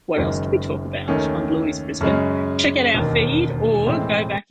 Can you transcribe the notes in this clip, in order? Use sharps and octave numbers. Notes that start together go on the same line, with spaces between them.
F#1 F#2 D#3 G#3
D#2 D#3 A3 C#4
F#2 C#3 G#3 C#4
E1 D#2 D#3
A2 E3 G#3 C4 E4